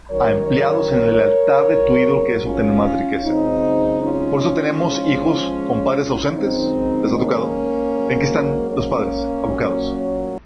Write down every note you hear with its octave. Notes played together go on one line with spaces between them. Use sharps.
F#2 D#3 F#3 A#4 C#5
G#2 F#3
C#4 F4
F#2 C#3 G#3 C4 D#4
C#4 F4
G#2 F3 G#3
F#2 D#3 G#3 C4 D#4
A#3 C#4
G#2
F#3
A#3 C#4
A#2 F#3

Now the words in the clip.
a empleados en el altar de tu ídolo, que es obtener más riqueza. Por eso tenemos hijos con padres ausentes. ¿Les ha tocado? ¿En qué están los padres? Abocados.